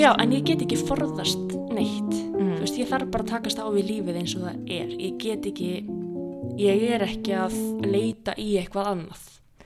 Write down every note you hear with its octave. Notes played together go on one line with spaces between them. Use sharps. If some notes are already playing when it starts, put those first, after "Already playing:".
Already playing: G#3
D3
F3
D#3
D#3
F#3
C#4
G#3
E4
G4
D4
F#3
A3
C#4
A3
D4
A2
B3
F4
B3
D4
G#3
F3
C#4
B2
A3
A3
A3
A3
A2